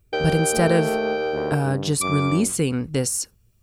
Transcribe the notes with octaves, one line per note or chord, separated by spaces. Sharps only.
D#2 G5
A3
D2
G2
F#2 D6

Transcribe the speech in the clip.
but instead of uh, just releasing this